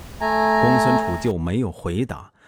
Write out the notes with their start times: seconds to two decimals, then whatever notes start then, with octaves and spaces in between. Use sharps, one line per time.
0.21 A3 G#5 A#5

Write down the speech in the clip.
公孙杵臼没有回答，